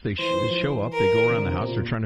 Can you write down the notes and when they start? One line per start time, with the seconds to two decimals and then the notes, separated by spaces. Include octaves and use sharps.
0.19 E3 C5
0.50 F3
0.57 E3
0.93 A#4
1.30 C3
1.37 D3
1.45 C3
1.68 A#2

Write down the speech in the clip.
they sh- show up, they go around the house, they're trying